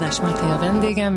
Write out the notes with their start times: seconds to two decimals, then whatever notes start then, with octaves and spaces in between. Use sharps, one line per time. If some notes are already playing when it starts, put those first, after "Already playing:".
Already playing: D#2 D#3 F#3 A3 C4
0.21 A4
0.41 D#4
0.50 E4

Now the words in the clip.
Bordás Máté a vendégem,